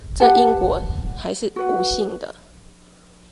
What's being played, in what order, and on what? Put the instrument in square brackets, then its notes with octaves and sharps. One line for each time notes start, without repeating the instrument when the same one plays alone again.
[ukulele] G4 B4 F#5 A5
F#4 B4 F#5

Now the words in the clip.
这因果还是无性的，